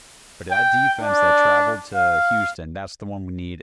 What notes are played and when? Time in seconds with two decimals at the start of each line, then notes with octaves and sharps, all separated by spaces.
0.51 G5
1.00 D4
1.95 F5